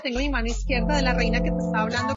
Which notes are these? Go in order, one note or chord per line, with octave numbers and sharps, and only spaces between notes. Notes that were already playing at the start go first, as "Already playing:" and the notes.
F#1
D2 G2 F3
G2 A3 A5 C#6